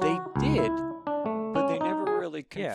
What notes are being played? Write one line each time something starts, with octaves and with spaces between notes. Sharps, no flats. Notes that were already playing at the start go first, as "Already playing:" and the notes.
F#4
C#2
E4
D4
A3
C#4
D#4
G#4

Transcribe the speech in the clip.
They did, but they never really Yeah.